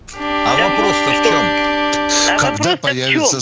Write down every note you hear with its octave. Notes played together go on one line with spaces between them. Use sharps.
D4 G4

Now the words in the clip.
А вопрос-то в чем? А Когда появится чем?